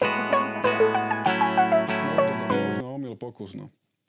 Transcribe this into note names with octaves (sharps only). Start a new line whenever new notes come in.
A2 G#3 B3 F#4 B4
C#5
A2 G#3 B3 F#4 B4
A4
F#5
G#5
A2 F#3 A3 C#4 E4 F#5
G#5
F#5
E5
A2 F#3 A3 C#4 E4
C#5
G#2 F#3 C#4 B4